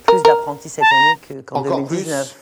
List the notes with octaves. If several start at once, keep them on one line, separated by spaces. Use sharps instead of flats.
A#4
A#4
A5
A#5